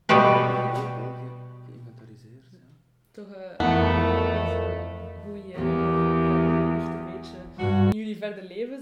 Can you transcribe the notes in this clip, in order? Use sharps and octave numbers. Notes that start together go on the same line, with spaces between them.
B2 G3 B3 F#4 G4 B4
F2 E3 A3 B3 A#4 C#7
E2 A#3 G4
G2 F#4